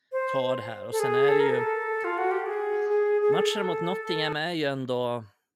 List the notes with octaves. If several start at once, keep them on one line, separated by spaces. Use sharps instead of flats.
C5
A4
G#4
A4
A#4
A4
F4
F#4
G4
G#4
G#4
G#4
A4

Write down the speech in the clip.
tar det här och sen är det ju matcher mot Nottingham är ju ändå